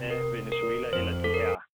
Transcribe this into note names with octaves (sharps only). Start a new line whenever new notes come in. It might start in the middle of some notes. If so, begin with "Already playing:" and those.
Already playing: C3
A#4
A#4
F2 C5
A4
A#4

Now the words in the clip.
af Venezuela, eller de her